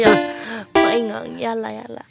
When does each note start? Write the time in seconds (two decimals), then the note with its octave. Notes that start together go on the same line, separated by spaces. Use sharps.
0.06 D4 F4
0.75 E4 G4